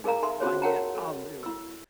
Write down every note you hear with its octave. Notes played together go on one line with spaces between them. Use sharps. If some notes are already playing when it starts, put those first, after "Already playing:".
D#4 G#4 A#4 F5 A#5
D#4 A4 E5 C6
C#4 F4 F#4 G#4 C5 C#5
A#4 C#5 F#5 G5 A5 A#5
A4
E4 E6